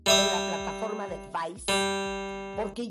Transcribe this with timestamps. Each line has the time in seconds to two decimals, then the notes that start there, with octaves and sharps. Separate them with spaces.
0.06 G3 E5 D#6
1.68 G3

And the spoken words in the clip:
en la plataforma de Vice, porque